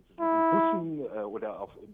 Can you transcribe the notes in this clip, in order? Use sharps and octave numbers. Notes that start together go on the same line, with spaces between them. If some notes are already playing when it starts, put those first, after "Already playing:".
E4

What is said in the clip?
in Bussen äh, oder auf,